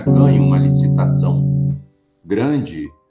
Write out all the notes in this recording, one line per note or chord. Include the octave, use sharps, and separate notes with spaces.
E2 C#3 F#3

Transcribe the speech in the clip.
ganho uma licitação grande